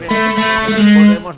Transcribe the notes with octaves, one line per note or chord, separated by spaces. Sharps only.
A3
A3
A3
G#3